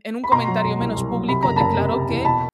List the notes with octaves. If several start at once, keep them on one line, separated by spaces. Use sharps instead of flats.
B5
B2 A#5 C6
F#3
B2
C2
C2
F#3
C3 B5
F#1 A#5
F#1 A5 B5
C3
C3
E2
B2 A5 B5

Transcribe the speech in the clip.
En un comentario menos público declaró que